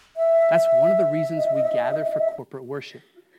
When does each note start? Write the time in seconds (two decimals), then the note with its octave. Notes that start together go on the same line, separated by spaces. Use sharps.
0.17 E5
1.37 D#5
1.46 E5
1.55 D#5
1.64 E5
1.73 D#5
1.82 E5
1.91 D#5
2.00 E5
2.10 D#5
2.19 E5